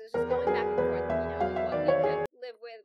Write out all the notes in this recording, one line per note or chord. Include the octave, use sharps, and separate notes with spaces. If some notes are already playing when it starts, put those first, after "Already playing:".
E2 A#4
B4
F#3 G#4
E2 B4
E2 E5
F#3 F5
E5
D#3 D5
C#5
G#4